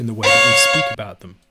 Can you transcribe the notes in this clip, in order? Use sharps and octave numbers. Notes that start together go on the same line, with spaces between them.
C#5 F5